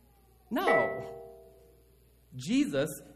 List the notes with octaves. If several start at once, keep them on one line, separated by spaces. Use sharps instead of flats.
G4 A#4 E5 F5 G5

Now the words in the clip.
No. Jesus,